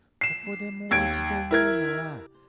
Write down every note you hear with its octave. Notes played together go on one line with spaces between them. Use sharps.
C7 E7
D#2 G#6 D7
E4 A#4 G#6